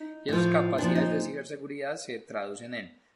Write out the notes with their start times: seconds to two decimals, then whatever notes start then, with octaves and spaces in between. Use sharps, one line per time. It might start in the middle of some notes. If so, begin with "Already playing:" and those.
Already playing: D#4
0.28 A2 F3
0.78 A#2 F3 D4
0.95 D#4